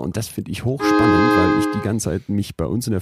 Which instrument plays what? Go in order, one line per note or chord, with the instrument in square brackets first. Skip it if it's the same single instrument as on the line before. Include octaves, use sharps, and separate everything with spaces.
[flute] D#4 [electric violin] G#4 C5